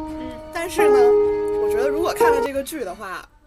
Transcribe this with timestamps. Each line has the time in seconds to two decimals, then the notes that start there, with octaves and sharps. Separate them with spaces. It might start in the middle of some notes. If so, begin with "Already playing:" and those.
Already playing: D#4
0.79 G#4
2.20 A#4